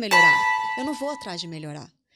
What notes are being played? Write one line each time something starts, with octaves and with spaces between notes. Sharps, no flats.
A5 B5